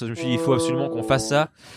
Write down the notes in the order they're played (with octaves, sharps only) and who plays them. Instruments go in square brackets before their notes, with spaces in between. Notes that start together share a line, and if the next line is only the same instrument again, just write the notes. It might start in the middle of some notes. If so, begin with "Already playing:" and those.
[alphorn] E3
A2